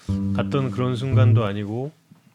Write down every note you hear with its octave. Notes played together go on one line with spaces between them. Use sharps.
G2
A2